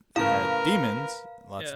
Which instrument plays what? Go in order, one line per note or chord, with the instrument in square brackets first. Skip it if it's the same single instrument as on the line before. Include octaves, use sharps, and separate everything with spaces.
[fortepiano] A2 C#3 [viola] A#4 B4 [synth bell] F5